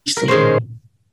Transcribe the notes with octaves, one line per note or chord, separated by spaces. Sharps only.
A#4
D#3 G#3 C#4 C5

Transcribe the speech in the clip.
Sim.